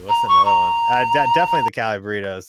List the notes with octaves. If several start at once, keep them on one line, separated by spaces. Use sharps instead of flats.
A#5
C#6
A#5